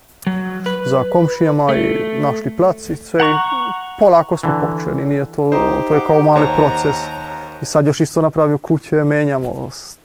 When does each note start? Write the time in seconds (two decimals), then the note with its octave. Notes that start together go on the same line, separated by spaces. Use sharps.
0.27 F#3
0.66 B4
1.69 A3
3.20 F#5 A#5 C#6
4.43 D3 E3
5.52 D#4 G4 C5
5.92 F#5
6.35 D#2 C5 C#5 A#5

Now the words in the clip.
za komšijama i našli plac i sve i polako smo počeli, nije to, to je kao mali proces. I sad još isto napravio kuće, menjamo